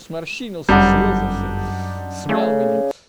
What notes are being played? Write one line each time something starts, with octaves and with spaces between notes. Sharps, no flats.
G1 F#2 G3 D4 D#4 F#5 C6
C#3 A3